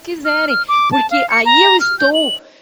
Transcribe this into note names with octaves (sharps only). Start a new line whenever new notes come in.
F6
F6
D6
A5
F5
C#7
A#5
F6
G6
F#7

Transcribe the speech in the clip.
quiserem. Porque aí eu estou